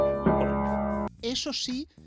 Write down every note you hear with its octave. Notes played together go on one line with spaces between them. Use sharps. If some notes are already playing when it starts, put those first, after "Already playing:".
Already playing: C#2 D5
C#2